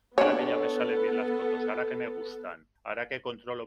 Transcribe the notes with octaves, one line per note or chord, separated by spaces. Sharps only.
B3 D4 A4 C#5